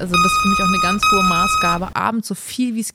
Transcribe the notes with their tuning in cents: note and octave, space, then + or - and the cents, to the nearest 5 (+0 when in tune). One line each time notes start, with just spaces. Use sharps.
D#6 +5
D#6 +30